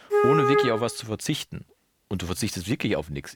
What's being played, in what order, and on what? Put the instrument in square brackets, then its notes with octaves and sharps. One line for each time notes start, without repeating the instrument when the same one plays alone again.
[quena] G#4